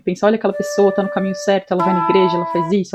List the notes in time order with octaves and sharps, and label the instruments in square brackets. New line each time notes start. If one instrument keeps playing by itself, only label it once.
[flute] D5
[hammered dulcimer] E4 [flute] A5
[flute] B5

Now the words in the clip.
pensam, olha aquela pessoa, tá no caminho certo, ela vai na igreja, ela faz isso,